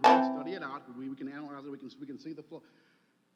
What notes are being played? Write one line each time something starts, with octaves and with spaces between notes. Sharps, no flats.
E3 C4 A5